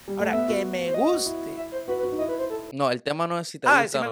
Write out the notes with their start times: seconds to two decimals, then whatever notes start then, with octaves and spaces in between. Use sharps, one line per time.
0.08 G3
0.20 A3
0.27 F#5
0.33 B3 E5
0.48 F#4
0.86 C5
0.94 D#5
1.13 F#4
1.26 E4
1.56 E5
1.72 C5
1.88 F#4 B4
1.99 B4
2.03 F#4
2.12 D#4
2.18 E4 D#5
2.29 B4
2.39 C5
2.50 A4